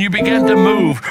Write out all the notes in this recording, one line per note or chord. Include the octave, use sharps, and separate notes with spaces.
C4 A#4 E5
A4
A3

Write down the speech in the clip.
you begin to move,